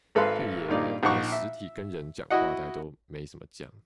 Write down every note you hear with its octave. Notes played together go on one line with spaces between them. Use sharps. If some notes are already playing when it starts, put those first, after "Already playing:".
G#1 A4 B4 F5 C6
G2 A#2 D#4 D5
A#1 D#4 F#5 C#6
E5
E4 F#4 D#5 F#5